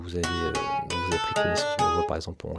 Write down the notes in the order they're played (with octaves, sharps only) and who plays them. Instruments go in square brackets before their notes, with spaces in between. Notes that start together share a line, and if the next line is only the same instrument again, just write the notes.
[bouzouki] F#4
C#4
B4
A4
G#3
D4
G#4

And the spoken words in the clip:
vous avez, euh, dont vous avez pris connaissance, mais on le voit par exemple en